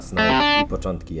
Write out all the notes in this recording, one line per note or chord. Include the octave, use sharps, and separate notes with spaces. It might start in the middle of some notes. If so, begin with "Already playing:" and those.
A3
C3
D4